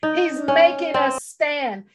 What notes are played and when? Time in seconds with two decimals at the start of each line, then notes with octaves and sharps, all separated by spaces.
0.03 D#4
0.48 C#4
0.94 C4